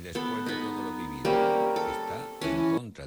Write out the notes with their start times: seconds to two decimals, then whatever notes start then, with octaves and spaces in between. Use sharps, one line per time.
0.15 B3 A4
0.46 B3 D#4
1.25 G3 A#3 C4 C#4
1.76 A4
2.41 E3 C#4